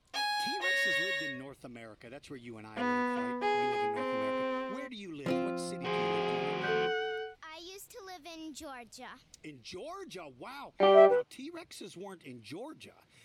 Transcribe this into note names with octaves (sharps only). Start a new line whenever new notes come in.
G#5
C#5 A#6
B3
G#4
C4
F3 C4 F4
F#4 G#4 C5
A4 F#5 G6
G3 G4
E5
B4